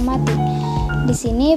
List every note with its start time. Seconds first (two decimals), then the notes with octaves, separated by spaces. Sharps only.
0.11 D2 D3 F3 G#5
0.37 F#5
0.63 A#5
0.89 D2 D3 F3 F6